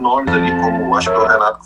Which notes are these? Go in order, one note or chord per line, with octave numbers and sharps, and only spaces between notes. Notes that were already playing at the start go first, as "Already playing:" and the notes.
F2 A5
A#4 C#5 E5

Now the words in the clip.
nomes ali, como acho que o Renato